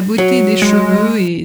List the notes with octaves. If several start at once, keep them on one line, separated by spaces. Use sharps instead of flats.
F#3
G#3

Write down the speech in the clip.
beauté des cheveux et